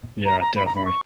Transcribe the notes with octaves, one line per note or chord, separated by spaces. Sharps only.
A#5
A#5
B5
A#5
B5
C#6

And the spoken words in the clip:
Yeah, definitely.